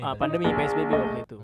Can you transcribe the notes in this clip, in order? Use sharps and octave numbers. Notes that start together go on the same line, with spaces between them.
D#4
A#1
A3 D#5